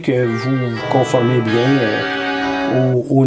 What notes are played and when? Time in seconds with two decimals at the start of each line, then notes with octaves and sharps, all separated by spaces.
0.23 G4 A#4 F5
0.76 G#2 B2 D3 D#3 E4
1.49 C#4 D#4 G4 F#5
2.42 F#3 G3 E4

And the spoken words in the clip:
que vous vous conformez bien aux,